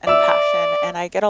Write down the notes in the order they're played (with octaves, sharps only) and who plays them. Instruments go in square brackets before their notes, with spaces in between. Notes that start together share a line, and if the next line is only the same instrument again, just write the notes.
[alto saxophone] D5 [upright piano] E5 E6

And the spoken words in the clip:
and passion and I get a